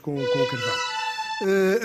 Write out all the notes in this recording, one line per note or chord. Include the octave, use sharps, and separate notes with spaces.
B4
B5 E6 F#6
A5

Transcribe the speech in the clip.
com, com o carvão. Uh,